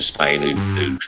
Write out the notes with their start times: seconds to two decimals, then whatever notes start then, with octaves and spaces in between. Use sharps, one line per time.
0.19 G#4
0.56 G2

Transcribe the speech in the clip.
Spain who, who